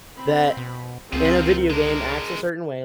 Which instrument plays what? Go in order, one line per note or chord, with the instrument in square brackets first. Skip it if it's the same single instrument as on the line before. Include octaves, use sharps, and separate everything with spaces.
[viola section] C4 B5
[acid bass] B2
[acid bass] C#2 [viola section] C4 A#4 [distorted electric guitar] F4 G#4
[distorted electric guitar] G#3 A#4 [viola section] D4